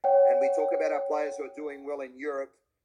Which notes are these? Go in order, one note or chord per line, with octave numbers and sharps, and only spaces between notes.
C#5 F#5 G5